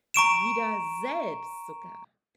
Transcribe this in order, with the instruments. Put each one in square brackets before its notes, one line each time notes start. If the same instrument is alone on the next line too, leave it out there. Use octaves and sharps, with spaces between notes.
[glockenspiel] A#5 C#6 D7 E7